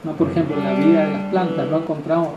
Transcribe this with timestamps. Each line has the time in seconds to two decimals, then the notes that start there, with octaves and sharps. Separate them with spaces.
0.16 F#2 C#3
0.48 G3 D4
1.32 E3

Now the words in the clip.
¿no? Por ejemplo, en la vida de las plantas no encontramos